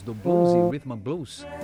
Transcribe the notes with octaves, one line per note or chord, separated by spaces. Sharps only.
F3